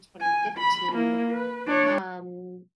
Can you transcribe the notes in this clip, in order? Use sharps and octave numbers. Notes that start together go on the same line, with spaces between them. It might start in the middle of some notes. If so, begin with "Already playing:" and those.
G#5
B5
A#3 E4
B4
D4 C#5